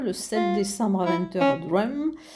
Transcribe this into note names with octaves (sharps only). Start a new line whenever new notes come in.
F4
E4
C#4